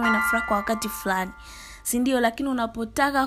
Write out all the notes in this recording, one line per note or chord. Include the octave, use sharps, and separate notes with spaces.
A5 C6 D6 F6 B6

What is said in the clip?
uwe na furaha kwa wakati fulani. Sindio lakini unapotaka